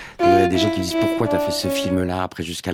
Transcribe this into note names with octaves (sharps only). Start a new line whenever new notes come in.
F4
E4
E4
D4
C#4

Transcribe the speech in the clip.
Il y a des gens qui me disent pourquoi t'as fait ce film-là après jusqu'à